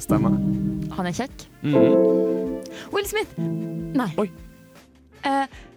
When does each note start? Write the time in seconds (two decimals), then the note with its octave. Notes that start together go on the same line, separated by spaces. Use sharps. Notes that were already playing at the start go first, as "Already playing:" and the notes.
0.09 C2 C3 D#3 G3 D#4
1.73 F#3 C4 E4 A4 C5
3.38 E3 A3 E4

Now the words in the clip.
stemmer. han er kjekk. Mhm. Will Smith! Nei. Oi. Eh,